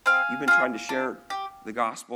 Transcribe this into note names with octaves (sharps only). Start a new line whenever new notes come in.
C4 F5 G#5
F4 G#4
D4
G4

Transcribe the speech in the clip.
You've been trying to share the gospel